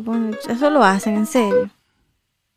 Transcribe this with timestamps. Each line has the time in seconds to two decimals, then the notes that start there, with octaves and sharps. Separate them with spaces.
0.13 G#4
0.32 C#5
0.44 D#4
0.61 G4
0.85 A#4
1.03 E5
1.15 D#4
1.35 B5
1.51 B4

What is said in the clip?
Bueno, eso lo hacen, en serio.